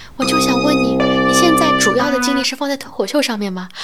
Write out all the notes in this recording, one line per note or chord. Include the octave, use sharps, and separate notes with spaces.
C2 D#6
D5
B3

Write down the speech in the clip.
我就想问你，你现在主要的精力是放在脱口秀上面吗？”